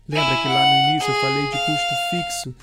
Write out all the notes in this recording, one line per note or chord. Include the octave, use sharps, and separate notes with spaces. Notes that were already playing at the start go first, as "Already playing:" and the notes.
E4 G#5
F#5
G#4
F5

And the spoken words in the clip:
Lembra que lá no início eu falei de custo fixo?